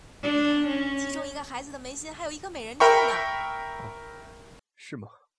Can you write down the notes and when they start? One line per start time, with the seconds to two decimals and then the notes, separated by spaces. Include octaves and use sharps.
0.23 D4
0.67 C#4
2.80 A#4 E5 G5 B5 C#6